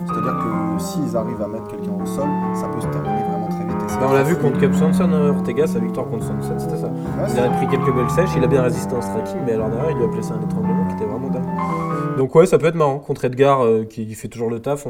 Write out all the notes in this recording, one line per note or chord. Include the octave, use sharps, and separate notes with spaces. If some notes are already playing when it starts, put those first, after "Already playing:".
Already playing: F3
D3 D#6
D6
F2
C#6
F2 C6
G3
F3
G#2
G#2
G#3
F#3
A2
F#3 A5
A2
D3
D2
G#3 G5
F3
F3
G#2
G#2 F#5
G#3
D3
F#2
F#2 F5
F#3
F#3
A2
F#3
A2
C#3
C#2
G#3 F#5
E3
C3
C#2
G#3 F#5
G#5
F3 G5
F#5
C#3 C6
C#6
D#2
D6
D#2
E3
D3
G2
G2
G3
C3
C#2
G#3 B5
F3
D#3
F#2
F#2 A5
F#3
C3
F2
G3 A5
C6
E3 C6
C#6
D3 D#6